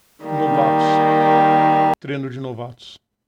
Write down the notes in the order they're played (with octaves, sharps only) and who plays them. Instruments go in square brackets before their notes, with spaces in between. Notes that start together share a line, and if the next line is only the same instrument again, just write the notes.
[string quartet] D#3 G3 A#3